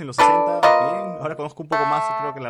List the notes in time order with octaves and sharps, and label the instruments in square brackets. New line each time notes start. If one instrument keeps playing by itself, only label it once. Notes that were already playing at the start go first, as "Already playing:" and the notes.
[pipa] D4 A4 B4 D5
A#3 F4 B4 D#5
A3